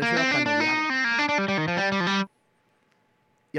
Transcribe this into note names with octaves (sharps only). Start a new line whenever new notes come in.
A#3
C4
D4
D4
D#4
C4
A#3
D4
D4
G3
G3
D#3
F3
G3
G3
F3
G3